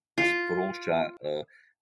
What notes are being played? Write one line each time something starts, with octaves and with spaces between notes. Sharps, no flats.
F4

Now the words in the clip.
sprošča. Uh,